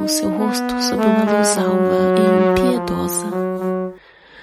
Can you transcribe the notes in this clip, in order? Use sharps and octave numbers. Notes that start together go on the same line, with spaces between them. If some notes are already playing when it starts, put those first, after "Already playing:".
Already playing: D#4
B3
A3
G#3
F#3
F3
F#3
F#3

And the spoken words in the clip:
o seu rosto sob uma luz alva e impiedosa